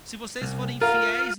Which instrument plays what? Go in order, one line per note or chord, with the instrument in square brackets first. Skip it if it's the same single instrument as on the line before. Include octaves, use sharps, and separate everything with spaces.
[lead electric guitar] C2
[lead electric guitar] F4 [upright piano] A#4 F5